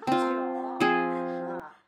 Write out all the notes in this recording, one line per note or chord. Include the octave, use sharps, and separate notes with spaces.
C4 F4
F3 C4 G#4